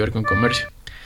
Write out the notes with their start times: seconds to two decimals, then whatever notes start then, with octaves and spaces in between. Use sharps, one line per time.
0.25 D5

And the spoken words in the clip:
ver con comercio?